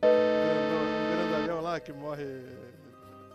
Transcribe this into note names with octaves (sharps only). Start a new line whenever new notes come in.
A3 D#4 A4 B4 D#5